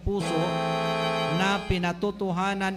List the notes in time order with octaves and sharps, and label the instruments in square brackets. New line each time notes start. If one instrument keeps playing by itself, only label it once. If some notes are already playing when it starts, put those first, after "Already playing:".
[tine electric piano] E3 [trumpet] A3 [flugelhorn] C4 [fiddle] G#4 G5